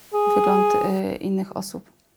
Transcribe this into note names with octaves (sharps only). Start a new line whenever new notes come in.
G#4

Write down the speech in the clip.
wygląd y, innych osób.